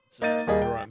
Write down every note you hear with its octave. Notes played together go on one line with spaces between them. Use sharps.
A#3 D#4 G6 A6 D#7
D#2 G3 A#3 G#4 D#5
G5